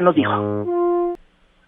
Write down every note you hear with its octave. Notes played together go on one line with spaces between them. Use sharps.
G#2
F4